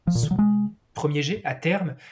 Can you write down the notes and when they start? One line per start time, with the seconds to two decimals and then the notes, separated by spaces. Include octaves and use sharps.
0.07 F3
0.15 A#2
0.23 D3
0.31 F#3
0.39 G#3